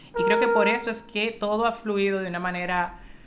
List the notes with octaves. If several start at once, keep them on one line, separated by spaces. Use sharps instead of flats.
A#4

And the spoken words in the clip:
Y creo que por eso es que todo ha fluido de una manera